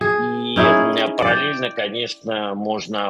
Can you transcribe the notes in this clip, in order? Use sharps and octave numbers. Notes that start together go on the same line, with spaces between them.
G#4
C#4 D#4 E4 G#4
D5 G5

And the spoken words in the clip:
и параллельно, конечно, можно